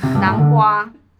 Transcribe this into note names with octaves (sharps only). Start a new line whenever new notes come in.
C3
G2
A2
D3